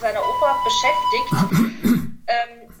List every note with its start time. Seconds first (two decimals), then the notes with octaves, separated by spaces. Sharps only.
0.23 B5